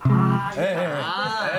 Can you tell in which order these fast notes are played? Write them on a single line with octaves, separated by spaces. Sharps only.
C3 G#3 F3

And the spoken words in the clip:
아, 예, 예, 예.